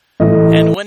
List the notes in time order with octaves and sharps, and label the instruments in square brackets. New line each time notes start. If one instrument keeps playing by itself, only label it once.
[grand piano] A2 E3 D#5